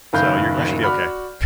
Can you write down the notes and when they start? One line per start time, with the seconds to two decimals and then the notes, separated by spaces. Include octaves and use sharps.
0.13 F#1 D#3 B4 F5 G6
0.83 F#4 D5 B5 F6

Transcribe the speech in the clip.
So you right. you should be okay.